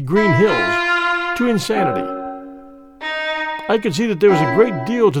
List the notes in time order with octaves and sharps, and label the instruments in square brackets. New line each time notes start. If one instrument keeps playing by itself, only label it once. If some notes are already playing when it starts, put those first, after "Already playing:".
[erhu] E4
F4
[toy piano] C#4 F#4 A#4 C#5
[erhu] D#4
[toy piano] C#4 F4 A#4 C#5 [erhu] E4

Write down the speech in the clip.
green hills, to insanity. I could see that there was a great deal to